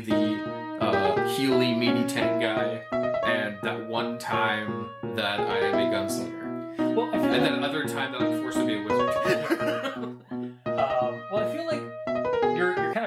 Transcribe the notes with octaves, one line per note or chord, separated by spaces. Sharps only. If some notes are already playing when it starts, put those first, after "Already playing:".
A#2 D#4
A#2
A#2 E4
G4
G#4
A#2 G4
B2 E4
B2 C#4
A#2 E4
A#2 D#5
B2 E5
D#5
E5
C#5
B2 D#5
A#2
A#2
A#2 C#5
A#2
A#2
A#2 G#4
A#4
G4
B2 E4
B2
B2
B2 D#4
B2 D#4
C#4
B3
C#4
B2
A#2
A#2 D#4
B2 D#4
B2 B4
C#5
D#5
C#5
A#2 D#5
A#2 D#5
B2
B2
A#2 D#5
E5
D#5
A#2
A#2 D#5
A#2
B2 E5
D#5
B4
A#4
B2 G#4
A#2 G4